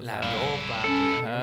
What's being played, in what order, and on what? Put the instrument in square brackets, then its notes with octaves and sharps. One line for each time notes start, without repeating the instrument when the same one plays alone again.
[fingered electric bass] B1 G2 [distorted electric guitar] D3 E4
[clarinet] C#4 [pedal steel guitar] A4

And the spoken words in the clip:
La sea, ropa, por ajá.